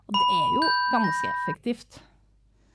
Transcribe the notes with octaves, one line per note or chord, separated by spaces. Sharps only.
B5
G6
A#6